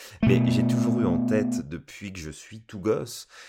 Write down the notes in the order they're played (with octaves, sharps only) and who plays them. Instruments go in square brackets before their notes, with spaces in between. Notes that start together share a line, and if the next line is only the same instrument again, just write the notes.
[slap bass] B2 A3